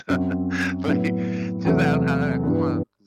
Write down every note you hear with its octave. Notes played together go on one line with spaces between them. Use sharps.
F#2 F#3 C4
A2 F#3 B3 E4
E2 C3 F#3 A3
G2 E3 B3